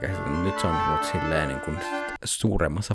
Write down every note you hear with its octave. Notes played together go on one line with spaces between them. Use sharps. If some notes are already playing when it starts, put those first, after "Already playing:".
Already playing: D4
A3 F5
C6
A5
A4 B5
G5
A5
D4 A5
A5
F4
G5
A5
D4 G5